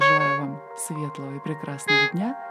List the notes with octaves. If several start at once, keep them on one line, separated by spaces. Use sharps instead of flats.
C#5
C#5
G#4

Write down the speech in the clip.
желаю вам светлого и прекрасного дня.